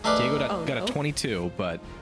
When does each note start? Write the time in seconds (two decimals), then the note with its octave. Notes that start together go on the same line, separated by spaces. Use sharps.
0.04 A3 D#4 G#4 A#4 B4 D5